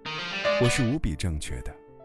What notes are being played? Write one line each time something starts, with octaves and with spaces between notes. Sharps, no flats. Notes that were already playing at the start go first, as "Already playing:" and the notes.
D#3
F3
G3
G#3 D5
B3